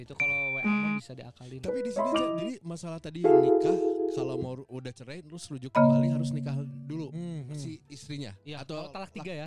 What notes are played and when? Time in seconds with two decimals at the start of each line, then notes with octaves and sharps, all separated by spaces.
0.20 D7
0.64 G#3
1.68 B4
1.96 C#5 D#5 E5 B5 C6
2.12 E4 D#5 D6 F7
3.24 E4 F#4 G#4 A4 F5
5.75 C#3 A#3 D#5 B5